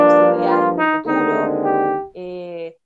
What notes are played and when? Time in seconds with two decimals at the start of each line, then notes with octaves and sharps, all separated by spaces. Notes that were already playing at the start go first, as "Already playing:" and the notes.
Already playing: G2 F3 A#3 D4
0.48 F4
0.77 D#4
1.05 D#2 D3 G#3 C4 D#4
1.63 G4